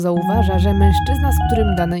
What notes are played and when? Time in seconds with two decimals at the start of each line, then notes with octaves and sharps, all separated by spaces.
0.16 F#3 G#5
0.34 E2
0.54 E2
0.73 D#2
0.91 D#2
1.09 D#2
1.27 D2 G#5
1.41 F#5
1.46 D2
1.55 F5
1.64 D2 F#5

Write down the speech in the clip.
zauważa, że mężczyzna, z którym dane